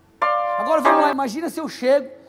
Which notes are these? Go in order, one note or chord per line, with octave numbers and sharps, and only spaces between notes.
D5 F5 C6
C#4 D#4 G4 C5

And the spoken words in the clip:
Agora vamos lá, imagina se eu chego,